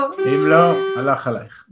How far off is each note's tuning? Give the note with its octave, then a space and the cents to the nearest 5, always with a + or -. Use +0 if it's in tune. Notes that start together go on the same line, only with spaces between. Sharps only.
G4 -25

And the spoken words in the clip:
אם לא, הלך עלייך.